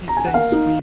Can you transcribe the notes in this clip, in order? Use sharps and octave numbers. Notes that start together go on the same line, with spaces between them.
A#5
G#5
F#5
A#3 F5
D#4